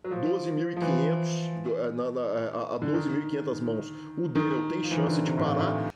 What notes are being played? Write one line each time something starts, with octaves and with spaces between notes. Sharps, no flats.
F#3
F3
F3
E3
D3
D#3
D#3
F3
E3
D#3
D3
C3
A2
A#2
A2